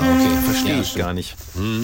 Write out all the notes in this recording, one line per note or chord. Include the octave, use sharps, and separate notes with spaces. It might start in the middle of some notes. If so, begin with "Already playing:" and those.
Already playing: C4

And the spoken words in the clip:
okay. Verstehe Ja, ich stimmt. gar nicht.